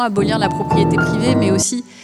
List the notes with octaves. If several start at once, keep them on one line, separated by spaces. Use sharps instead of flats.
F1 E2 D3 F3
A5
E1 E2 D3 F3 A5
F6
G#1 G#2 E3